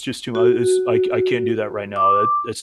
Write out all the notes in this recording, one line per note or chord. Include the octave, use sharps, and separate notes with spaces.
F#4
D6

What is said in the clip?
just too much. It's I, I can't do that right now. That, it's